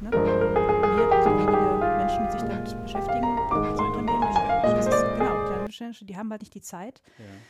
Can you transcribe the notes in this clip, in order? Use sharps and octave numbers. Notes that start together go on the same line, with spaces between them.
G2 F3 G#3 A#4
C5
A#4
G#4
G#4
G#4
A#4
G4
G#2 D#3 G3 G#4
G#4
G4
F4
A#2 G#3
G4
F5
A#5
A#5
G#2 D#3 G#3 D6
C6
A#5
G#5
G#5
F5
A#2 G#3 D#5
C5
D5
G#4